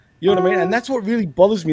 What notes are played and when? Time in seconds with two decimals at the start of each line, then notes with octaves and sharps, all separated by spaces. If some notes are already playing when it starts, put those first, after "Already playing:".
0.28 F#4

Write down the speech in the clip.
You know what I mean? And that's what really bothers me.